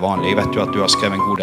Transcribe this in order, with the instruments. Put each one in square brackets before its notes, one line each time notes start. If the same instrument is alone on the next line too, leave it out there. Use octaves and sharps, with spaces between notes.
[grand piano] F#2 C#3 F#3 B3 [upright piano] B5
[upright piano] C#6
D6
C#6
C6